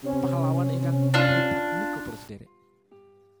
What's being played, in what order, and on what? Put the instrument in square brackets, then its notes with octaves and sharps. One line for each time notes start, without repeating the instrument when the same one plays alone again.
[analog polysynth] C3 C#4
[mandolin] D4 F4